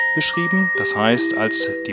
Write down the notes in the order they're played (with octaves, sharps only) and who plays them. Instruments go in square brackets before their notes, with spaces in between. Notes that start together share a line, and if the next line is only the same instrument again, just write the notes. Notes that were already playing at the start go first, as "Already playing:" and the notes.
Already playing: [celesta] C5 A#5 [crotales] A#6
[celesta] D6
G4
E4
B4